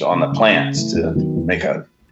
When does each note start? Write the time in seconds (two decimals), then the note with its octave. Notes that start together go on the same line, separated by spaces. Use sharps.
0.12 C#3
0.32 E3
0.37 A3
0.53 C#3
0.74 E3 A3
0.94 E2
1.15 D#3 F#3 B3
1.36 E2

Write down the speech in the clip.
on the plants to make a